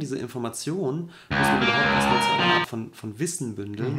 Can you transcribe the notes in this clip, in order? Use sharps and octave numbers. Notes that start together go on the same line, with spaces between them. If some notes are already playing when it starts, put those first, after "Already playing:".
C#2
A#3
C#2
A#4
F3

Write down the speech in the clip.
Diese Informationen muss man überhaupt erstmal zu einer Art von, von Wissen bündeln.